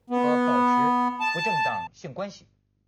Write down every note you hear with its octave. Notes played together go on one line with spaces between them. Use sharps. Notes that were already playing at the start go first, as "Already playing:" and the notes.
B3
A5